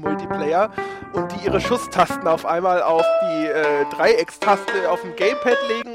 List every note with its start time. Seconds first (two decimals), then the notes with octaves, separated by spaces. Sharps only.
0.06 G3
0.31 G3
0.78 G4
1.17 F3
1.48 C2
1.65 C#5
2.10 C#4
2.99 E5
3.64 D3
4.42 G3
4.68 A#3
5.21 D5
5.51 C#5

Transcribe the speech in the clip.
Multiplayer und die ihre Schusstasten auf einmal auf die äh, Dreieckstaste auf dem Gamepad legen